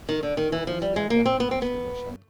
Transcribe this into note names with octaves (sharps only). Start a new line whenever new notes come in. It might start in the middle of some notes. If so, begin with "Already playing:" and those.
D#3
D3
D#3
E3
F3
G3
G#3
A#3
C4
B3
C4
B3